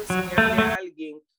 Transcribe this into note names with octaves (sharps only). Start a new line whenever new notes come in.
F#3
A3
A3